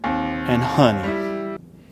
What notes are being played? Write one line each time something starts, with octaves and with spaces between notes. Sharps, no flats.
D#2 C4
G3 E4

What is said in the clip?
and honey.